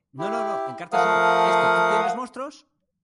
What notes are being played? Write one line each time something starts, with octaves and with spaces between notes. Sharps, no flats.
E4 G4
F3 A3 A#4 F5 F#5 D#6